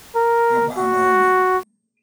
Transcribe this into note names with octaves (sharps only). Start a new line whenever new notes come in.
A#4
F#4